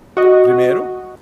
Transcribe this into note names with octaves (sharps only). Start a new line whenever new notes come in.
F#4 D#5